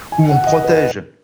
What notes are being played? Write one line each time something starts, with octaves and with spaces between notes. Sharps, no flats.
G#5
F#5
D#5
B4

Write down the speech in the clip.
où on protège